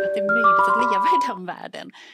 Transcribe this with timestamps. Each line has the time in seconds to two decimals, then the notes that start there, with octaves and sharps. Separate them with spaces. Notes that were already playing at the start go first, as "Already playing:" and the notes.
Already playing: G4 D5 G6
0.29 F6
0.44 D6
0.59 B5
0.69 C6
0.79 B5